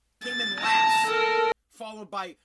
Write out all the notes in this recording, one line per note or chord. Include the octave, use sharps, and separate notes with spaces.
A6
A5 A#5
A4 A#4